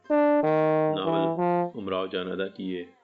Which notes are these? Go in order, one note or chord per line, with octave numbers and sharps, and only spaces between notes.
D4
D#3
E3
F3